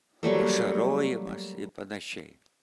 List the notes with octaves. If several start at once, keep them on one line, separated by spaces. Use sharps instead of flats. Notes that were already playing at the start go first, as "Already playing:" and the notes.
F#3 G3 A3 A#3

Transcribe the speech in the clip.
ašarojimas ir panašiai.